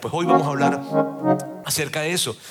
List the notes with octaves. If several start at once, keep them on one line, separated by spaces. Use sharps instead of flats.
A#3 C#4 F#4
C#3 F#3 A#3 C#4
D#3 G#3 C#4
C#3 F#3 D#4